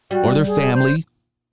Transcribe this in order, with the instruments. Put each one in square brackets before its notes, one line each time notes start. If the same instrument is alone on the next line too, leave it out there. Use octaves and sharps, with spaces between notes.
[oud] G3 [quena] F#4
[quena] G#4
C5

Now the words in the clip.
or their family